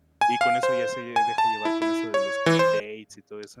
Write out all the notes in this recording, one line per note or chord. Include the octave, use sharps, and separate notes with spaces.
G#5
F5
C5
G#5
A5
E4
E4
C#5
E3
C5